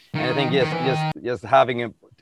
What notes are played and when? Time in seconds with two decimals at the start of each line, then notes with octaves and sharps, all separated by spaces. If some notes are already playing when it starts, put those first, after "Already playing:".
0.15 D#3
0.61 D#3
0.72 E3
0.84 D#3